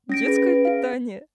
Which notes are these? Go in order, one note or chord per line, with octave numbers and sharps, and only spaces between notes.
C#4 A#6 D7
G#4 B4
F5